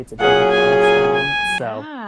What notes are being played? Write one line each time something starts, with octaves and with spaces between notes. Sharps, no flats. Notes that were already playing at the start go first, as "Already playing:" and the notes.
A#2 F#3 C#4 G#4 F#5
G#5
G#5
G#5